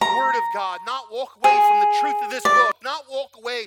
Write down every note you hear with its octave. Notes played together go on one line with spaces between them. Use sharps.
A#5
G#4
D5